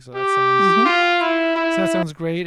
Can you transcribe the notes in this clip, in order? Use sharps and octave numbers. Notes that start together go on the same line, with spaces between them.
G4
F4
E4
E4